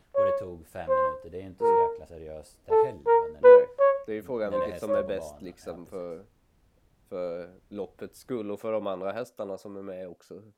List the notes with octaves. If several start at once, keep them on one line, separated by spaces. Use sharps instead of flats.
C#5
C5
A#4
A4
A#4
B4
C#5
C5
C#5